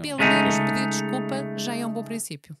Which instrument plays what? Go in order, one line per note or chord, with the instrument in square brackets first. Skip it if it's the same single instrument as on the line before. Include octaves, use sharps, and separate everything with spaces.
[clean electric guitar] C#3 G#3 A3 C#4 D#4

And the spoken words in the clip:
Pelo é um menos pedir desculpa já é um bom princípio.